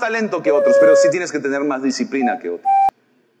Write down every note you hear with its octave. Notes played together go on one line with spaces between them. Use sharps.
C#5
D5
C#5
F#5
G5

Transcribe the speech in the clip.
talento que otros, pero sí tienes que tener más disciplina que otros.